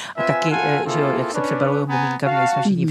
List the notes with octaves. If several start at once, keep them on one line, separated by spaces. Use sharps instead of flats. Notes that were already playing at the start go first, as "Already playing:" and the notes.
C4 F4 B4 E5 G#5
E4 F4 A4 F5 F#5 G#5
A#3 C4 E4 F4 G#4 A4
C#4 D4 B4
B3 G#5 A#5
F#4 F5 A5